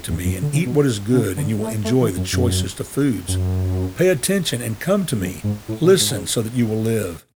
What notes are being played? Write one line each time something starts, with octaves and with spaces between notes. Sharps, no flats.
E2
F#2
D3
C#3
B2
C#3
D3
A3
A3
E3
F#2
F#2
F#2
F#2
G#2
A2
B2
G#2